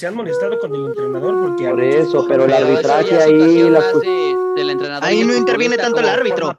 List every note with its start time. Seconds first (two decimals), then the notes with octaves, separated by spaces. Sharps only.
0.26 B4
0.44 A#4
0.69 G#4
0.87 A#4
0.95 G#4
1.14 F4
1.21 F#4
1.46 F4
2.49 G#4
2.66 A#4
2.84 A#4
2.95 G#4
3.06 A#4
3.46 B4
3.53 A#4
4.04 F#4
5.08 F4
5.22 G#4
5.33 F#4
5.55 G#4
5.59 A#4
5.84 A#4
6.11 B4